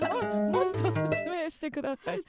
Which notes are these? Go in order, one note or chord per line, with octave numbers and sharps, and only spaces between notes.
E5
G#3
F#4
A2
D#3
E5